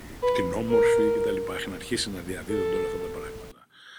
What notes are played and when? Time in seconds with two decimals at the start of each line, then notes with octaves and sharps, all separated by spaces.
0.23 B4
0.68 A#4
2.49 A4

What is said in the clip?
πτηνόμορφοι κτλ. Είχαν αρχίσει να διαδίδονται όλα αυτά τα πράγματα.